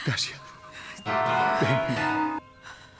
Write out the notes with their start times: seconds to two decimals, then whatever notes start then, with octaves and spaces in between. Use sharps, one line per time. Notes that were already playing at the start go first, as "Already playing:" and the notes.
1.06 F#3 A3 F4 G4 A4
1.25 F3 F#3 G#3 B3 F4 F#4
1.40 G3 A3 C4 C#4
1.63 E4 F4 A#4 B4 C#5
1.96 B3 C#4 D#4 F#4 F5 A5
2.09 D#4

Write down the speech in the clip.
Acacia. Ven.